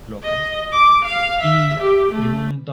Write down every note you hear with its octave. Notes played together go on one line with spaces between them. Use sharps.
D#5
D6
F5
E5
G4
A3